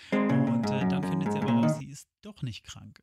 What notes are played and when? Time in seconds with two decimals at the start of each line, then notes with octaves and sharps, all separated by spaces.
0.12 G#3 C4
0.29 A#2 C#3
0.47 A#2
0.63 G#2
0.81 F#2
1.03 F#2
1.26 G#2
1.42 G#2
1.48 A#2
1.63 D#3